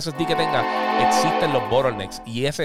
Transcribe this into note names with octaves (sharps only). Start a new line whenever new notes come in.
A3 C4 D#4 F#4 A5